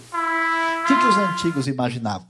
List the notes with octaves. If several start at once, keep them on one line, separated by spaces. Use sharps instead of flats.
E4
F4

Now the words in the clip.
O que, que os antigos imaginavam?